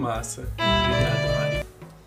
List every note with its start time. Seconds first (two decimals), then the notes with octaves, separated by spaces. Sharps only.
0.58 A#2 G3 E4
0.93 B2 D3 D5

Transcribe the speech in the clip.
Massa. Obrigado, Mari.